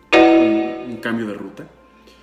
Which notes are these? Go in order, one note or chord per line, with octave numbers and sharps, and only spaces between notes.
E4 F#4 B4 D5 D#5 F#5